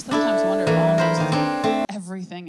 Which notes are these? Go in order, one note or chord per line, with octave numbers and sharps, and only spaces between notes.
D4 E4 A4
E3 A3 A#3
A#4 C5 B5
D#3 A#3
C4 D4 C#5
A3 C4